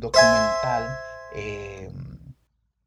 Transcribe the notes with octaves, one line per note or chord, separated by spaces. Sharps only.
C5 E5 G#5